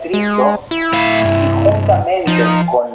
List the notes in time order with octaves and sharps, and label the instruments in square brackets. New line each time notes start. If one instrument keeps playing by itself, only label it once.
[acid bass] G#3
E4
[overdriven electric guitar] A2 F5
C2 G2
[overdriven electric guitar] F3 [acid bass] D#4